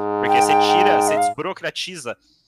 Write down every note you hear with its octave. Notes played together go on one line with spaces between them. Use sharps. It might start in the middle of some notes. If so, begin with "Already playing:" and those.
Already playing: G#2
G5
G5
G5
D#5
F5